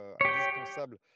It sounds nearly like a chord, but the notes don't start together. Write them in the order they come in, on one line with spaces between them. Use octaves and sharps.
C#5 G4 G5